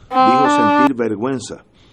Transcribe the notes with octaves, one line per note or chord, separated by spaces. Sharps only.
C4
D4